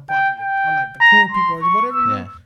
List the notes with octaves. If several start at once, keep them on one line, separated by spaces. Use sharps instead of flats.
G5
G5
A#5
C6
C#6
E6